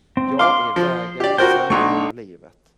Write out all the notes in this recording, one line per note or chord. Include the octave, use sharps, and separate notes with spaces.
C4
F5 C6 D6 F6
F3
G4 D5
F#4 A#4 C5 G5
B1 A3 D4 D#4 C#6